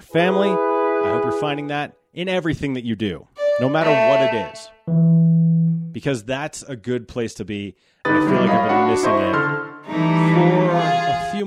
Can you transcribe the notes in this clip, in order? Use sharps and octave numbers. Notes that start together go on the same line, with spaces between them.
E4 G#4 B4
D5
A3
E3
D3 D#4 G4 B4 D#6 A6
F#3 G3 E4 G4
A#4 C#5 D#5 F5 B5
D4 F#4 F#5 B5
E4 C5 D#5 C#6
D3 A4 C6 F6
E3 G3 A3 D#4
F4 G#4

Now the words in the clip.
family. I hope you're finding that in everything that you do, no matter what it is. Because that's a good place to be. And I feel like I've been missing it for a few